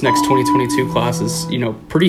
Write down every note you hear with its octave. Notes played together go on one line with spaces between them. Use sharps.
D4 B5
E3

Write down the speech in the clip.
next 2022 class is, you know, pretty